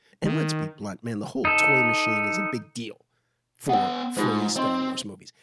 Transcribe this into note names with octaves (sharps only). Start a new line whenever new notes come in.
D#3
D#4 A4
B3 F#5 G5
G#2 D#4 F4 C5
C4 D#5 C6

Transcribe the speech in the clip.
And let's be blunt, man, the whole toy machine is a big deal for for these Star Wars movies.